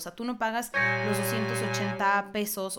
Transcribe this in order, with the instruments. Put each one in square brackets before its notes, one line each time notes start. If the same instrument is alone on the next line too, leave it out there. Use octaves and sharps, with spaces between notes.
[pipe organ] A#2 G#5 [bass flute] G3 [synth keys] C#5 [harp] G6 A#6 C#7